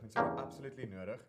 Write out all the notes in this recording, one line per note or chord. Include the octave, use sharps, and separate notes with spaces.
E2 G2 C#3 A#3 G4